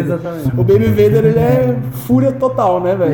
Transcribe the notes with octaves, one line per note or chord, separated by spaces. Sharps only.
C3
B2
A#2
A2
G#2
A2
C#3
D#3
D#3
C#3
C3
B2